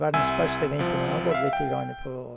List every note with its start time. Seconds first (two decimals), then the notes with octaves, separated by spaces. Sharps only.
0.14 C2 E5 G#5 E6
0.79 C2 F3
1.31 E5 F5
1.53 G5